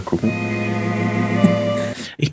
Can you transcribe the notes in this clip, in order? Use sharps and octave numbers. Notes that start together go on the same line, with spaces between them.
A2 F3 G#3 B3 D#5
D5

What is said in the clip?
gucken. Ich